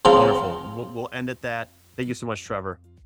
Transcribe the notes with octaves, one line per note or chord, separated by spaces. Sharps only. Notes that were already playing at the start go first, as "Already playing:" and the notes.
C#3 F3 C4 F4 A#5